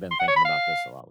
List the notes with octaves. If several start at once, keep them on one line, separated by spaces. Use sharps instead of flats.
C6
F#5
C#5
B5
F5